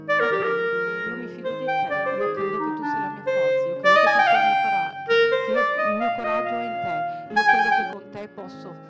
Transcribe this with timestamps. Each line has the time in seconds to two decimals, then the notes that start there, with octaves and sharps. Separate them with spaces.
0.09 D5
0.20 A#4
0.32 G4
0.43 A#4
1.45 C5
1.68 G5
1.91 D5
2.06 C5
2.21 G#4
2.36 G4
2.59 D#4
2.82 D4
3.27 C5
3.85 D5
3.96 D#5
4.07 G#5
4.19 G5
4.27 F5
4.35 G5
5.10 A#4
5.32 C5
5.55 D5
5.78 D#5
6.00 F5
6.24 D#5
6.46 F5
7.37 G#5
7.49 G5
7.60 G#5
7.72 G5